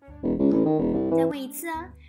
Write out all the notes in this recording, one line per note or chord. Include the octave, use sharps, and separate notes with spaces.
E1
C#2
A1
D#3
E1
C2
E3